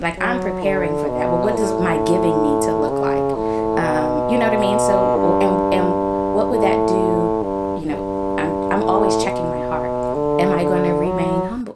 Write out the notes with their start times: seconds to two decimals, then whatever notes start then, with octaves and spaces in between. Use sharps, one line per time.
0.19 F#3
0.63 D3
1.09 B2
1.54 A2
2.90 C#3
3.35 A2
3.80 B2
5.16 G2
6.52 A2
7.43 G2
7.88 G2
8.79 A2
9.25 B2
10.14 D3
10.60 D3
11.06 F#3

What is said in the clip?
like I'm preparing for that. Well, what does my giving need to look like? Um, you know what I mean? So, or, and, and what would that do? You know, I'm, I'm always checking my heart. Am I going to remain humble?